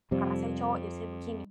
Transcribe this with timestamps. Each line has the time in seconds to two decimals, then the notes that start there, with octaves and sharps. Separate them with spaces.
0.11 F2 C3 G3 C4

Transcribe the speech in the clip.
Karena saya cowok jadi saya begini.